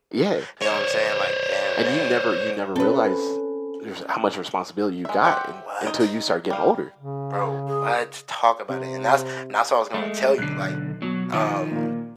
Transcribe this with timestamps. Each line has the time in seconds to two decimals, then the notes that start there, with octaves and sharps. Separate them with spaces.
0.62 C5 C#5
2.76 C4 C#4 A4 B4
5.05 G#3 E5
5.24 G4 C5 E5 F#5
5.87 D#4
6.50 G3 F5
6.98 C#3
7.67 G#4
8.70 C3
9.94 G#3 A3
10.38 B1 D3 F#6 C7
11.02 B2 F#3
11.33 D#3 F3
11.71 A#2 A#3